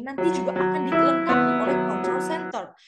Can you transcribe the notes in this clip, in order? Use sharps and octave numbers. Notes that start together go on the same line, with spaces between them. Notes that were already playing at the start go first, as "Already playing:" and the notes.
F#3
F#3
E4
B3
F#3
F#3